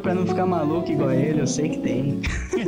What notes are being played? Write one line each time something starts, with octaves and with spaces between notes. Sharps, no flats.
G#2 F3 A3
F#4
F4
E4
C3 E3 G3 E4
D#4
A#3
B3
C4
C4
C#4
C#4
A2 F#3 A3 C#4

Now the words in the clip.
pra não ficar maluco igual ele, eu sei que tem.